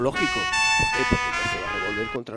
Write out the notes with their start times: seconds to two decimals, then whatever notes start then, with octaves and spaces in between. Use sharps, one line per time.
0.15 F#4
0.52 A5
0.93 B3
1.32 F4
1.67 G#4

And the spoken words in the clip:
lógico. ¿Por qué? Porque ya se va a revolver contra